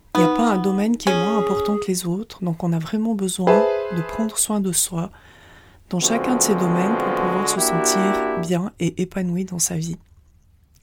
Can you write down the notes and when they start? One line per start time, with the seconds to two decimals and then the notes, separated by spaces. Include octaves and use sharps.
0.15 B3 D#4 B4
1.07 C#4 G#4
3.47 G#4 B4 C5 E5 A5
6.01 D3 F3 G#3 B3 C4 F#4
7.56 A#3 D4 E4 F#4 G4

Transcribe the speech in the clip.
Il n'y a pas un domaine qui est moins important que les autres, donc on a vraiment besoin de prendre soin de soi dans chacun de ces domaines pour pouvoir se sentir bien et épanoui dans sa vie.